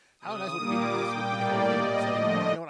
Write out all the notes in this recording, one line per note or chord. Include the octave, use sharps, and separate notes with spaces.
D#6
A#2 G3 A#3 D6
G5
A2 G3 A#3 D5
D#5
D3 F3 A3 D#5